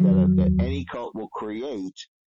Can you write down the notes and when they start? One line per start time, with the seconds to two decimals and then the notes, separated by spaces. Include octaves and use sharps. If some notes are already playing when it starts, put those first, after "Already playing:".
Already playing: D#3 F#3
0.10 F2
0.39 D#2